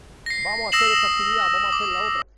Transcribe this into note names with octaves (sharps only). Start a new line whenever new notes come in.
A#6 C7
D#6 E6 A#6 C7 E7 F#7
D6